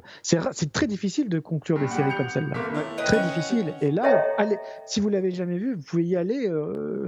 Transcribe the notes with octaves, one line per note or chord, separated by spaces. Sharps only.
G2 A#2
G#1 G3 G4 F#5
G6 C#7 F7
F1 A3 A#3 B6
A2
B4 D#5 G5
C#4 F#5
A4 C#5 D#5 E5 G5 A#5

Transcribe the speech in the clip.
c'est, très difficile de conclure des séries comme celle-là. Très difficile. Et là, allez, si vous l'avez jamais vu, vous pouvez y aller.